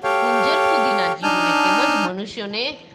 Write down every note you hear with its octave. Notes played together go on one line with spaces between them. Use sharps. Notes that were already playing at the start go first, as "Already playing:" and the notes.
G4 A4 C#5 F5 G5
D4 D#4 G#5 A5 F6 G6